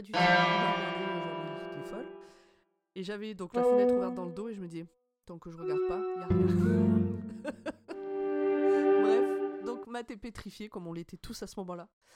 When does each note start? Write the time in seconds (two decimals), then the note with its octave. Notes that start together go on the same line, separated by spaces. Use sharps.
0.14 E3 F3 G3
3.55 B3
5.58 F#4 E6
6.30 G2 F3
6.63 A3 A#3 A#4
7.94 D4 G4